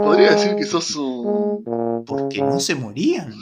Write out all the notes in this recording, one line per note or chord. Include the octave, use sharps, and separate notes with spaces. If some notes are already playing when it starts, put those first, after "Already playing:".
Already playing: G#3
G#3
A#2
C#3
C#3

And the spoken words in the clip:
podría decir que sos un, Porque no se morían,